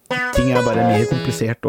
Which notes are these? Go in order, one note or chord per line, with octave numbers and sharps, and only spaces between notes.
B3
C#5
B4
F2
G#4
E3